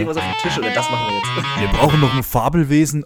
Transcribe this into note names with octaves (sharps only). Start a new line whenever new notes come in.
F#2
A4
C#2
B3
D#4
A#4
B2
C#3
G2
A2
A2
C3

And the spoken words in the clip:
irgendwas auf den Tisch oder das machen wir jetzt. Wir brauchen noch ein Fabelwesen.